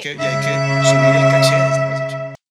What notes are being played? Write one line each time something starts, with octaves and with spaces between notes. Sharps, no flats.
C#3 E5